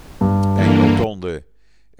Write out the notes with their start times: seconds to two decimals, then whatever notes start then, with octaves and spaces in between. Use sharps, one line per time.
0.21 G2
0.56 D3 E3 A#3